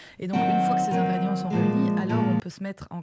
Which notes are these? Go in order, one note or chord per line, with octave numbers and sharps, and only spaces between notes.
D#3 F#3 C4 F#5
D#3 F#3 C4
A#2 F3 G#3
A#2 F3 G#3